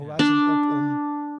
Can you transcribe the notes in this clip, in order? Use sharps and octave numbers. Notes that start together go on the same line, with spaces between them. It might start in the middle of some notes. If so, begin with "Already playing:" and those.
D4